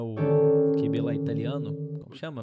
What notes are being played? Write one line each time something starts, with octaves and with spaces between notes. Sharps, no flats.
D3 D#3 C#4 G4 A4 C#5